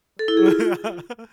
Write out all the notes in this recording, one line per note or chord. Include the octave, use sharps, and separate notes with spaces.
A4
E4
G#4
F4